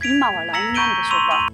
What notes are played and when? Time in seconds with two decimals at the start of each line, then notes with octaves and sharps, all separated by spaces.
0.01 G#6 B6 D7 F7
0.53 A#5 E6 A#6 B6 C#7 F#7
0.74 A#5 C#6 G6 D7 D#7 G7
1.11 C6 C#6 E6 D#7 F7
1.31 D#7 F7 F#7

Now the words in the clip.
今は LINE なんでしょうか？